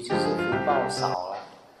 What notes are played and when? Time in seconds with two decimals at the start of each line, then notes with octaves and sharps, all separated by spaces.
0.10 G2 F3 G#3 G4
0.24 G#4
0.39 F4
0.52 C2 C3 G3 G4
0.69 F4
0.74 G4
0.97 C3